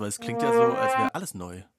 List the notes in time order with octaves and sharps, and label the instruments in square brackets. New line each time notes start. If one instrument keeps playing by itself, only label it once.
[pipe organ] A#3
C4